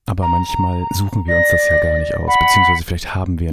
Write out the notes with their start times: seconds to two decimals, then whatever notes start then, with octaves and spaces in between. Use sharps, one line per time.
0.22 A#5
1.28 D5 A#6
2.27 F#5 B5